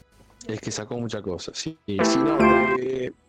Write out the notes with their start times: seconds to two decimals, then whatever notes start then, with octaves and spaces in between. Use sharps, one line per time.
1.99 E3 A3 E4 G4
2.39 D2 A3 F4 G4 C5 D7